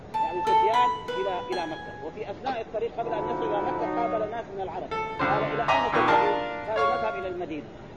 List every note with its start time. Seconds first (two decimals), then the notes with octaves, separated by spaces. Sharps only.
0.14 A5
0.47 A4
0.74 B5
1.08 B4
1.52 G#5
3.00 D3 F3 D#4 E4 F#4
3.78 F#3 D#4
4.91 A4
5.19 C#2 D3 C5
5.68 D#5 E5 G#5 A#5 C6 D6
5.92 D#2 A#2 D#3 B3 C#6
6.08 D4 F4 A#4 A5
6.76 C#5 F5 C#6